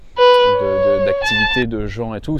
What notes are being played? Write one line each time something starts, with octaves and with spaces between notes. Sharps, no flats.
B4
C#5
A5